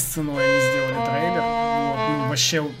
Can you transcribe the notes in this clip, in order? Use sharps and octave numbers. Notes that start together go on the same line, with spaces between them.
C5
A#3
A3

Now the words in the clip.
ценой они сделали трейлер. Вот, ну вообще,